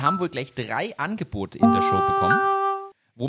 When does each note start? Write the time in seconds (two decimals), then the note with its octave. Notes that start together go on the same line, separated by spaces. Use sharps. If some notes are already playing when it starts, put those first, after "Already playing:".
0.06 E6
1.63 A#3 G4
2.30 F#6 G6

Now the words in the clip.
haben wohl gleich drei Angebote in der Show bekommen, wo